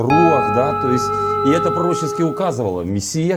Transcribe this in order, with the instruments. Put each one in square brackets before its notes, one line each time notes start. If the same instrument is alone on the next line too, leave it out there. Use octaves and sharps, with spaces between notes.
[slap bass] G1 A#3 [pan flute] G#4 [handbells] G#5 [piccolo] E6